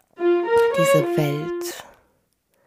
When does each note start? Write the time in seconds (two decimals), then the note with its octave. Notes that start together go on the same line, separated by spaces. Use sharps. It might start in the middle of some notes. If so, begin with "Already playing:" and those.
0.18 F4
0.47 A#4
0.76 C#5
1.05 F4